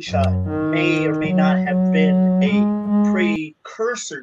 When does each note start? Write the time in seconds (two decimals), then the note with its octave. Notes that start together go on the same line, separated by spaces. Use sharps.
0.08 F#2
0.49 D#3
1.28 F#3
1.69 F#3
2.50 G#3
2.89 G#3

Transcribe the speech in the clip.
shot may or may not have been a precursor